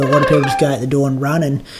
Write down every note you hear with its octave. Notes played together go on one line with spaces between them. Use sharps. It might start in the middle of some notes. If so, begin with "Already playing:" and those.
C5
C5
C5
D6
G5